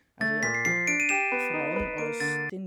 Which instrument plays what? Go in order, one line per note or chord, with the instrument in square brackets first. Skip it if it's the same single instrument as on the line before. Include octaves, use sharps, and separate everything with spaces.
[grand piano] A3 [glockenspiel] A6
[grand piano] A#2 [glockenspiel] B6
[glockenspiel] C7
[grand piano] F3 [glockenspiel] C7
[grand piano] D4 [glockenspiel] D7
[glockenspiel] D#7
[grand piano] G4 [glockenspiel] E7
[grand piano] B3
D#4
B4
[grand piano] A#3 [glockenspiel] D7
[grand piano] D3 [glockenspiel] A6